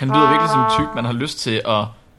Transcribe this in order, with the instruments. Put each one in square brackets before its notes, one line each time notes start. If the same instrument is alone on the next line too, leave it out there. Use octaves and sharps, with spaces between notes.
[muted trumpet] A3
A3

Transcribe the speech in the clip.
Han lyder virkelig som en type, man har lyst til at,